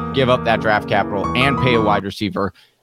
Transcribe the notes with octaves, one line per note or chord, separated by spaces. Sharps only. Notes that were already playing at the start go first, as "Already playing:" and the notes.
Already playing: E2 A#3 D#6
A#3
A#3
C#3
A#3
E3
E2 C#6
D#6
A#3
B5
D#3
C#6